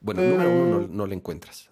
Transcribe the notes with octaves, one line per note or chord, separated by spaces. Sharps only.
F#3
F3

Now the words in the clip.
Bueno, número uno no, no le encuentras.